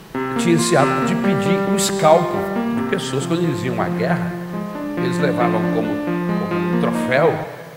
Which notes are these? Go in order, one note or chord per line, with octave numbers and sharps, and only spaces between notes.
C3
A#3
F4
C3
A#3
G3
G3
G3
G3
F4
G3
A#3
C3
C3
F3
F3
F3
F3
F3
F3
G#3
D4
F3
D4
F3
D4
D4
F3
G#3
F3
A#3
D#4
D#3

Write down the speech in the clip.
tinham esse hábito de pedir o escalpo de pessoas. Quando eles iam à guerra, eles levavam como como troféu